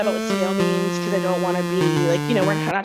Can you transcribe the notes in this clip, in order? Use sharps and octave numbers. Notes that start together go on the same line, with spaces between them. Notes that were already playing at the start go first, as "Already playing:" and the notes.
Already playing: A3
G3
F3
D#3
D3
D#3